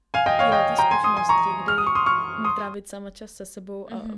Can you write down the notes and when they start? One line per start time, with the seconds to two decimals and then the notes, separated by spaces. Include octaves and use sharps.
0.14 F5 G#5
0.26 D#5 G5
0.39 C#5 F5
0.52 D#5 G5
0.78 G5 A#5
0.91 G#5 C6
1.04 C6 D#6
1.17 G#5 C6
1.29 A#5 C#6
1.68 F6
1.78 D#6
1.87 C#6
1.95 C6 D#6
2.06 C#6 F6
2.44 C6 D#6